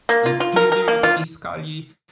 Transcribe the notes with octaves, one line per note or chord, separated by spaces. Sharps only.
A#3
F4
F4
A#4
A#4
A#3
F4